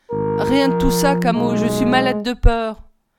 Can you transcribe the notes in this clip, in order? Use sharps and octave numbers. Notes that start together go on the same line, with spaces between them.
G#1 A#4
F3
B1 G#3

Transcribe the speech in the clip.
Rien de tout ça, Camo, je suis malade de peur.